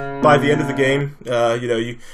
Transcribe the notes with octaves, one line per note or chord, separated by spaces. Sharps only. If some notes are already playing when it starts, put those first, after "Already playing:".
Already playing: C#3
B2